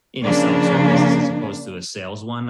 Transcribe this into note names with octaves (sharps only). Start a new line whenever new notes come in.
C#3 F3 A#3 D4